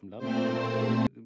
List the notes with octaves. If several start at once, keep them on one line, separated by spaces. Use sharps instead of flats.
A#2 A3 C4 C5